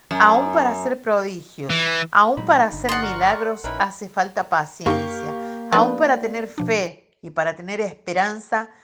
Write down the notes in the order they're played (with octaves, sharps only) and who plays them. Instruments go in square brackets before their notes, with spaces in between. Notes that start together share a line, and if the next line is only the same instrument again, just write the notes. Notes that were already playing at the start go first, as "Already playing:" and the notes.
[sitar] F#2
[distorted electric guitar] E3
[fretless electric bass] A#2 F#3 G#3 [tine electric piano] D#4 B5
[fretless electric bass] G1 D3
[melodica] G#4 D5 D#5 [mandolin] F#5 C6
[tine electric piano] F#4 D5 [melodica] A#4 C#6
[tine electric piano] D5
[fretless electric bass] A#1 [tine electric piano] C#4 D#4 A#4 [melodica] E4 B4 B5
[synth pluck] F#2 D#4 G5 [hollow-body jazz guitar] A#3 [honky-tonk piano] G4 F5 C#6
[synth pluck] F3 D#4 [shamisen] B3 D4 B4
[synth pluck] B2 F3 D4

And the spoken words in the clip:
aún para hacer prodigios, aún para hacer milagros hace falta paciencia, aún para tener fe y para tener esperanza